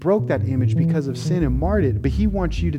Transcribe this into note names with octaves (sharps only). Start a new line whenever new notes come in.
B2
G2
A2
E3
B2
D#3
A#1
D#2
G#2
C#2
G#1
E2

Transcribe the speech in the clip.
broke that image because of sin and marred it. But he wants you to